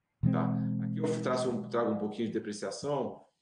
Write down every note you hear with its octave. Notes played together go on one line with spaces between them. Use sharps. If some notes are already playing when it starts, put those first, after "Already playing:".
B2 E3 G#3 C4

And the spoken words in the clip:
Tá? Aqui eu traço, trago um pouquinho de depreciação,